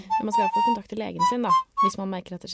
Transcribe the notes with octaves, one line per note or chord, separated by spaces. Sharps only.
A5
A#5
A5
A#5
B5
C6
C#6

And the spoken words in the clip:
Men man skal i hvert fall kontakte legen sin, da, hvis man merker at det